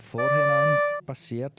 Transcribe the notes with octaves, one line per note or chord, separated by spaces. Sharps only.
D5